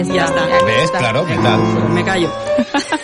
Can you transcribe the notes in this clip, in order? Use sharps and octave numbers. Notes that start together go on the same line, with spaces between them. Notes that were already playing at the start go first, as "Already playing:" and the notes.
Already playing: F2 C#3 F#3
C#5
C5
C5
A1 A2 F3
C#5
D5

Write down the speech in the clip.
está. Ya está. aquí ¿Ves? está. Claro, metal. coño. Pues me callo.